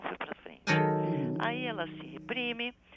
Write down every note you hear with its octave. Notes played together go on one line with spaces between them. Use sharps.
D#3 F#3 A4 A#4 G5 G#5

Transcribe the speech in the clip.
foi para frente. Uhum. Aí ela se reprime,